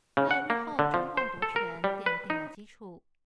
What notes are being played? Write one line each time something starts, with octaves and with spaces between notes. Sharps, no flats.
C#3
F#5
A#3
D3
F3
C5
A4
A#4
G3
B4
D#4